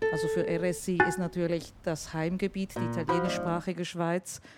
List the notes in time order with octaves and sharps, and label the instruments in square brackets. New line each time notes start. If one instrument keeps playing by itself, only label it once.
[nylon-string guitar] A4
[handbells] F#4 G#5 F#6 A6
[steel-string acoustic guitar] A#2
[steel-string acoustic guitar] F3 [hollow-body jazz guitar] F#4 B5
[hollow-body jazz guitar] E2 G#2 D5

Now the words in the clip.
Also für RSI ist natürlich das Heimgebiet, die italienischsprachige Schweiz